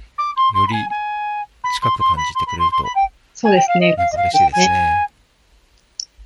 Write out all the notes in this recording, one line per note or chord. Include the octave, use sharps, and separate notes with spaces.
D6
C6
C6
B5
G#5
G#5
B5
C6
C6
B5
C6
B5
C6
C6
B5
G5
G#5
G5
F5
D#5
F5
D#5
F5
G5
G#5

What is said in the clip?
より近く感じてくれるとそうですね。なんか嬉しいですね。すね